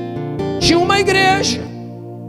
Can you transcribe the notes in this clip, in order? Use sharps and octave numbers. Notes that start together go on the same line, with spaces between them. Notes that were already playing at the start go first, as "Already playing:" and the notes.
Already playing: C4 F4
D3
F2 D4 G4
D3 C4 F4
F2
D3
C4
F2 A#3 D4